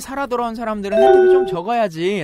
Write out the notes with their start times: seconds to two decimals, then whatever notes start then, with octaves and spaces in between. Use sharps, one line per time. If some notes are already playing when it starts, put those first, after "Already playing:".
0.92 E5
0.97 G4
1.02 G5
1.07 F#4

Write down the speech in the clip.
살아 돌아온 사람들은 혜택이 좀 적어야지